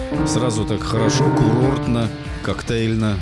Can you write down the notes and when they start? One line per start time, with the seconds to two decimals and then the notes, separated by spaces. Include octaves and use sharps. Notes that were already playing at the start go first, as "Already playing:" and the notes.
Already playing: C4
0.11 D3
0.18 D#3
0.96 C3
1.05 D3
1.14 C3
1.25 D#3
1.34 D3
1.44 D3
1.63 D3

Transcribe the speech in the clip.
Сразу так хорошо, курортно, коктейльно